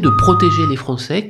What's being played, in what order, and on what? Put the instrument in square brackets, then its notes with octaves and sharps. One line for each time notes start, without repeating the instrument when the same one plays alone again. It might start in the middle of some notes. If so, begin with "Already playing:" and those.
[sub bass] G#2 [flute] D#6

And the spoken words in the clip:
de protéger les Français